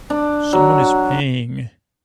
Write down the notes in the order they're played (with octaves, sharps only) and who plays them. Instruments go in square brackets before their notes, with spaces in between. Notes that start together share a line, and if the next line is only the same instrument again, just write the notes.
[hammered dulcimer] D4
F#3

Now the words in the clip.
someone is paying